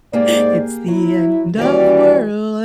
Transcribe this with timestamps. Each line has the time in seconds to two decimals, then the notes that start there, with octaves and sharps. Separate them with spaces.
0.13 G#2 A#3 G4 G#4 D5
0.88 F#3 E4
1.59 D#2 E3 G3 F#4 D5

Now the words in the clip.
It's the end Yeah. of the world.